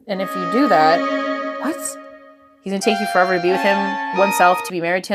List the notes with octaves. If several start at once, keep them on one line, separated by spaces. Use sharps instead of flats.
C#4 D#5
F5 G5
C#4 A5
A#4 D#6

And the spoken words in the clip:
And if you do that, what? He's going to take you forever to be with him, oneself, to be married to